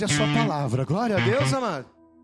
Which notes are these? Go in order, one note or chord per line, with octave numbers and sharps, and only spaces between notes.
D3
A#2
C3